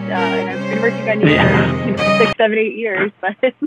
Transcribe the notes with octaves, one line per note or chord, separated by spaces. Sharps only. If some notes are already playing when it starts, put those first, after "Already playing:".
Already playing: A#2 G3 C#4
A#4
C3 G3 C#4 C5
F2 C3 D#3 G#3 D#5
C#3 G3 D#5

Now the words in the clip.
Uh, and I've been working on you yeah. for you know six, seven, eight years, but